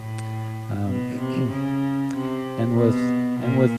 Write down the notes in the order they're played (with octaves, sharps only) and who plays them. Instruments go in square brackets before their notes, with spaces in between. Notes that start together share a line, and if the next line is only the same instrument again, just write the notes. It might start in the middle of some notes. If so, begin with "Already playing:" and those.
Already playing: [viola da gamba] A2
B2
C3
C#3
C3
B2
A#2